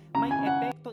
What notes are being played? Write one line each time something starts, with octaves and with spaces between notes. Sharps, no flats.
C#3 A#5
G#5
C#3
F#5